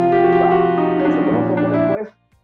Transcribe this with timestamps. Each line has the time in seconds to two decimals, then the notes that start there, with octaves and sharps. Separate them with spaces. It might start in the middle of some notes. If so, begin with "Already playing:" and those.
Already playing: C3 F3 F4
0.12 G4
0.24 F#4
0.32 G4
0.51 F#4
0.78 D#4
1.00 C#4
1.05 D4
1.31 A#2 F3
1.57 D4
1.74 E4